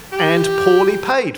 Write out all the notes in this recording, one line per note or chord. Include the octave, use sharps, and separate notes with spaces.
G4